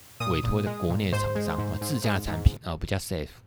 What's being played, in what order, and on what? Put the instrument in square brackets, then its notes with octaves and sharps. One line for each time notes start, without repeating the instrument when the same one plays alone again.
[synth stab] A#2 D#6
A#2
G#3
A#2
G#2 C5
G#3
G#2
G#2
G#2
G#2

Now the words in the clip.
委托的国内的厂商啊，自家的产品啊，比较 safe，